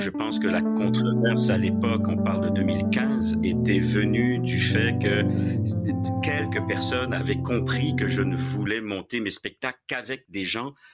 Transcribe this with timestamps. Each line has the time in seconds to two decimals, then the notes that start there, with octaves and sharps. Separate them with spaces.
0.14 D4
0.31 A3
0.48 A3
0.65 A3
0.82 B2
1.00 B2
1.16 B2
1.33 A3
1.50 G2
1.66 G3
1.83 G2
2.00 G3
2.18 G3
2.34 G3
2.52 G2
2.68 G3
2.84 A3
3.02 A3
3.19 E2
3.35 E2
3.52 B2
3.70 D4
3.86 B2
4.03 B2
4.20 B3
4.36 F3
4.54 G2
4.70 G2
4.87 B3
5.03 F3
5.20 G2
5.37 G2
5.55 A2
5.71 F3
5.89 C4
6.05 C4
6.21 C4
6.39 E4
6.56 E4
6.73 C4
6.89 F2
7.06 C3
7.23 F2
7.40 F2
7.57 C3
7.73 B3
7.90 F2
8.07 C3
8.25 C4